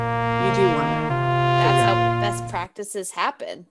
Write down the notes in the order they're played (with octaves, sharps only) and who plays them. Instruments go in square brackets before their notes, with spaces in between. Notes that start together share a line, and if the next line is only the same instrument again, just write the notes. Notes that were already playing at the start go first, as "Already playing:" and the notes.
Already playing: [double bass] A#2 [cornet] A#3
[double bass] C3
D#3
[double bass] C3 [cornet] F4
[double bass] A#2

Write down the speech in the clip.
you do want to. That's how best practices happen.